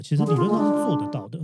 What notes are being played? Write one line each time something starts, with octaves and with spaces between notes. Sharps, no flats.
D3
G#4
F4
G#3
D4